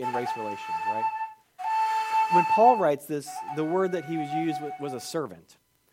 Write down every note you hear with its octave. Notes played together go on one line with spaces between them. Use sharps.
A5
F#5
A5
F#5
A5
F#5
A5
F#5